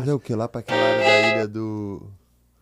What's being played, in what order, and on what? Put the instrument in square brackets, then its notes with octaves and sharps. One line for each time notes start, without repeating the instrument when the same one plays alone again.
[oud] F3 [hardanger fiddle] D#4 G4 [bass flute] C5
[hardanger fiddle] G#4 E5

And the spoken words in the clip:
Mas é o que? Lá pra aquela área da ilha do.